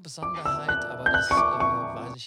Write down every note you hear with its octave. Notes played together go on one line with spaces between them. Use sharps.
D6
E6
F#6
G6
F#6
C#6
D6
C#6